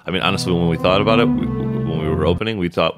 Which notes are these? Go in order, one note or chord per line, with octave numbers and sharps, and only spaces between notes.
E2 B2 B3
D2 C3 C4
B3
C2 C3 A3
F2 C3 F3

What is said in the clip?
I mean, honestly, when we thought about it, we, when we were opening, we thought